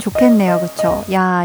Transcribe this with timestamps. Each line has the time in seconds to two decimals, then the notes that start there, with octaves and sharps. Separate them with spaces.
0.15 D#5
0.48 D#5
0.79 D#5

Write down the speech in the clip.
좋겠네요. 그쵸? 야,